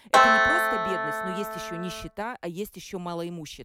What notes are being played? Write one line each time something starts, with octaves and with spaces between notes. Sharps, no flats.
A3 C4